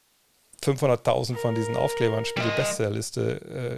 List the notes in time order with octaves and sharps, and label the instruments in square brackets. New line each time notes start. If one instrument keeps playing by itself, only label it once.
[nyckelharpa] A#4
[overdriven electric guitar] G3 D#5